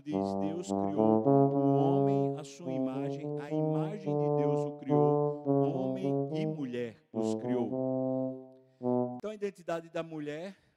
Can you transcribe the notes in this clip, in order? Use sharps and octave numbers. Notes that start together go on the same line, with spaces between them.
G2
G2
A2
C#3
C#3
C3
C#3
D3
D#3
D3
D3
C#3
C3
C#3
D#3
A2
B2
C3
B2